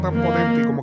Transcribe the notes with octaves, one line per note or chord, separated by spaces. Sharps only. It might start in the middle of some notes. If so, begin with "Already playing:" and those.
Already playing: F2 D#3
A#3